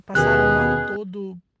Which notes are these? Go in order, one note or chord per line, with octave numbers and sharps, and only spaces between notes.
D#2 B2 D#3 C#4 G#4 F#6